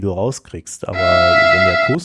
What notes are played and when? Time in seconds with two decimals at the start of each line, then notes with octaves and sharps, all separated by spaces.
0.96 E5 F5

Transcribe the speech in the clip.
du rauskriegst. Aber wenn der Kurs